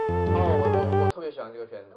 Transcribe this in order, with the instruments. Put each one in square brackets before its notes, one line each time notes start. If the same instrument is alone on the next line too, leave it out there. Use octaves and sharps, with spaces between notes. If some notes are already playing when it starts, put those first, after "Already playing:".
Already playing: [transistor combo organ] A4
F2
G2
G2
G2 G#4
G4
G2
G4